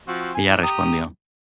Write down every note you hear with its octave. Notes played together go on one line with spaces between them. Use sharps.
F3 C4 F#4
G#5
E3 D4
G4 A#5 D#6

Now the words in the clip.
Ella respondió,